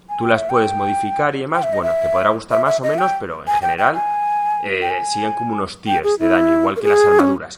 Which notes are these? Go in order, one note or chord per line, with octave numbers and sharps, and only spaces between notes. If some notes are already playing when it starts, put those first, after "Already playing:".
G#5
G5
E5
G5
G5
E5
D#5
E5
E5
E5
D#5
E5
G5
G#5
G5
G5
G#5
G5
G#5
G5
G#4
E4
A#4
G#4
C#4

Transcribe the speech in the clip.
Tú las puedes modificar y demás. Bueno, te podrá gustar más o menos, pero en general eh, siguen como unos tiers de daño, igual que las armaduras.